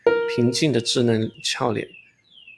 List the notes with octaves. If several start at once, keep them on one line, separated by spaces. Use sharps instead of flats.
A#4